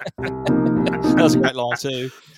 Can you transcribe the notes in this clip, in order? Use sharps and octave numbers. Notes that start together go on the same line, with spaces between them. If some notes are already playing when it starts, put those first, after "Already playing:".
C2
C3 F3 A#3 D#4
C2
C3 F3 A#3 D#4
C3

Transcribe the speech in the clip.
That was a great line too.